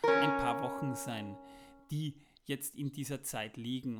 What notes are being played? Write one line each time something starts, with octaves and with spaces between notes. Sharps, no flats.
C#4 A#4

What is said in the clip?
ein paar Wochen sein, die jetzt in dieser Zeit liegen.